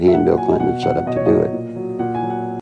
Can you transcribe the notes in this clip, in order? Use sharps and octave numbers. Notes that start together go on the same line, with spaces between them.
E5
A#2 F#5
F#3 G#5
B2 F#5
F#3 F#5
B2 D#5
C#5
F#3 D#5
A#2
F#3
A#2 F#5
G#5
F#3
F#5